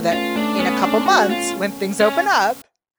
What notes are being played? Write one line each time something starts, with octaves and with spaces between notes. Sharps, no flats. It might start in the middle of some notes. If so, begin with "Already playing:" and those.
Already playing: A3 B3
C#4 F4
A3 D4
B3 C#4
D4
F#4
F4
C#4